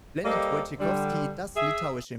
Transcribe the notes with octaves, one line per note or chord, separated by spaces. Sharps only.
G3 A#3 A4 C5 D#5
D3 G3
G#4 E5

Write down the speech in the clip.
blendet Wojciechowski das litauische